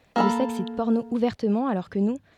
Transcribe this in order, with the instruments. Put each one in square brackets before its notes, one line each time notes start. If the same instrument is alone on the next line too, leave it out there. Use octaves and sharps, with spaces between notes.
[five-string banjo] A#3 A4 B5